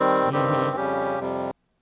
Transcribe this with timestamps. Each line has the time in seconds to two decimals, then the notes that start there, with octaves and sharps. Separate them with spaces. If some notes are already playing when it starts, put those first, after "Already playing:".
Already playing: D#3 G3 C4
0.33 G2 D#3 G3 C4 G4
0.76 F2 C#3 G3 C#4 G4
1.19 F2 C3 G3